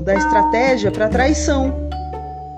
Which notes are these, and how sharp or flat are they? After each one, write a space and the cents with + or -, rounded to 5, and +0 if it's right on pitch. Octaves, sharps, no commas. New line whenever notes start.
D#4 -25